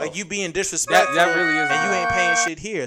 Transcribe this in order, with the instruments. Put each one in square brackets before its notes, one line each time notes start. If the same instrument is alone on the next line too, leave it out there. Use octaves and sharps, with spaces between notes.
[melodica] C#5 D#6
[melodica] D#5 [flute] F#5
[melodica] A#3 G5 C#6 [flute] G6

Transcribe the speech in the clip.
Like you being disrespectful. that really is And you ain't paying shit here.